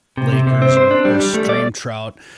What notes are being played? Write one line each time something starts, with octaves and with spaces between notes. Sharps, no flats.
C3
C3
C3
C4
C5
D4
G3
G3
A3
D5